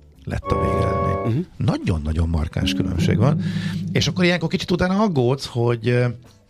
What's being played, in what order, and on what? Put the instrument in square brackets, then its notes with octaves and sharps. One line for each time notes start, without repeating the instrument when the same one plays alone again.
[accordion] G2 C#6 [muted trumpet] C#5
[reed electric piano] G3 C#4
G#2 D#3 E3 F#3 G3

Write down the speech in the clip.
lett a végeredmény. Uh-huh. Nagyon-nagyon markáns különbség van. És akkor ilyenkor kicsit utána aggódsz, hogy